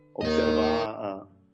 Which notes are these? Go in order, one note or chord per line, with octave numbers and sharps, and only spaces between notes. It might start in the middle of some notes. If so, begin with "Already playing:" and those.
D#2 A#4 D#5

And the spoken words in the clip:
observar a,